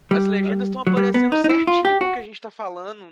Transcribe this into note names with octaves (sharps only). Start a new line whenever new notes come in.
G3
F#3
G3
B3
D#4
D#4
E4
F4
G4
F#4